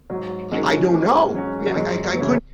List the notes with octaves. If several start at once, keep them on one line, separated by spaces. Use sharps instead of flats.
G#2 F#3
F#3 G#3 C#4 F#4
G#2
F#3 C#4 F#4
F#3
F#2 G#3
F#3
C#3 E3 C#4 E4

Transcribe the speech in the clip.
I don't know. Like I, I couldn't.